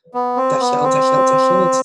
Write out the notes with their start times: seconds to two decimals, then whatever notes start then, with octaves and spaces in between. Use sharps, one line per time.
0.14 B3
0.37 C4
0.60 B3
0.83 C4